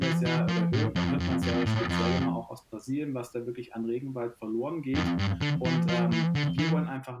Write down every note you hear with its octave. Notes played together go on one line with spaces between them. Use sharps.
E3
E3
F3
A2
F2
F2
F2
A2
F2
F2
G2
D3
E3
F3
E3
D3
E3